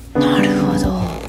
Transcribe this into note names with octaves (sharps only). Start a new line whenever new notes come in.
C#3 B3 D4
G3
C#3